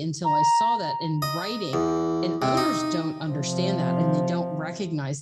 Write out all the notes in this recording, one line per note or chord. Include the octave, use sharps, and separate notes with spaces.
A#5
D#5
E2
C3
D#4
C3 F3